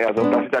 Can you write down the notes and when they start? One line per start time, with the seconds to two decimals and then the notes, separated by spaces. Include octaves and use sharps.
0.17 G#3
0.20 B3
0.24 D4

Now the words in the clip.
ja tota, sitä